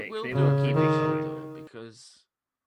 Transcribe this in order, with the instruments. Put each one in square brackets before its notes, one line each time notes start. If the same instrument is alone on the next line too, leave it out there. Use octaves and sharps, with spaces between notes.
[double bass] C#3
D#3